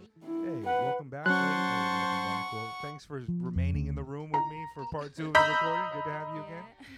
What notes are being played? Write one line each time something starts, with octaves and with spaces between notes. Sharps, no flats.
E4
B4 F#5
F#3 C#4 C5 F#5 A5 C6 C#6 F#6
F3
F2
D2
A#5
D#5 A#5 B5 E6 G6 B6